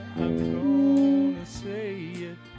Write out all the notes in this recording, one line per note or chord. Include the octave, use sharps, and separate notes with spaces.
E2
C#4